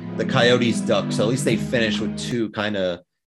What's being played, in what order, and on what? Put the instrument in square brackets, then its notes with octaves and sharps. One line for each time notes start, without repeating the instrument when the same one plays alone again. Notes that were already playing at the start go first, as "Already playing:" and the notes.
Already playing: [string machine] A2 F3 G#3 B3
D3 G3 B3 E4
D#2 D#3 G#3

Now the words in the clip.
the Coyotes, Ducks. So at least they finish with two kind of